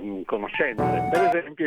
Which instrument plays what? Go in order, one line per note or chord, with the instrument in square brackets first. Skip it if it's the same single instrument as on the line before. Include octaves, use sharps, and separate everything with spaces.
[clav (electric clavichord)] A5
[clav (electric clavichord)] B1 E2 D3 [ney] F#5
[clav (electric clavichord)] G3 [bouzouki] B3 F5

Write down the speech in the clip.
mh, conoscenze. Per esempio